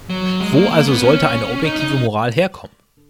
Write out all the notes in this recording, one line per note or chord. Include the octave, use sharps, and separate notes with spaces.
F#3
G#3
A#3
A#3
B3
C#4
D#4
D#4